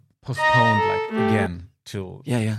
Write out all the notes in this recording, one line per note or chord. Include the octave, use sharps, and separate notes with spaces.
D#5 A#5
A4
A3 G4